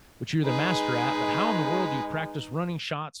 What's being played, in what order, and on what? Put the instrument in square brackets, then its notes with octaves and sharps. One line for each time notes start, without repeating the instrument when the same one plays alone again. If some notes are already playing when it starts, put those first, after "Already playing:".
[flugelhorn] G#3 [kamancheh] D#4 [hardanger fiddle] G#4 B4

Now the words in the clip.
which you're the master at, but how in the world do you practice running shots